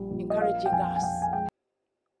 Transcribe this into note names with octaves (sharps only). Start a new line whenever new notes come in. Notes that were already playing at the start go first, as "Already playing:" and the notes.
Already playing: A#1 G3
A#1
D#5
A#3 F5
G5
F2 G#5
G#5
F2 G5
G#5
G#3 G5